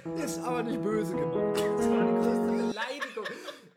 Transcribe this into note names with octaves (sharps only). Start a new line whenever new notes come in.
E3
E3
E3
E3
E3
B3
G#3
G#3
A#3
F#3
A#3
A#3